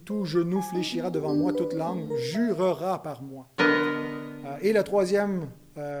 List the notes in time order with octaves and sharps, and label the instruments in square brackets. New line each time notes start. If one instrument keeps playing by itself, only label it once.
[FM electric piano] C5
D6
G#5
D#4
B3
G4
D4
B4
C#4
A3
A#4
E5
[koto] D3 B3 A#4 D#5